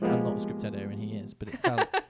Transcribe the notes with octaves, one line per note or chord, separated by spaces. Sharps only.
F3 G#3 A#3 B3 G4